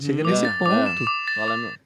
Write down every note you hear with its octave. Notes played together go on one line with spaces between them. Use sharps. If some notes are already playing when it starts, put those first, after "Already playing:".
D6
A6
D6
E7
D6
A6
D6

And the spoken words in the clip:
chega nesse É, ponto, Falando.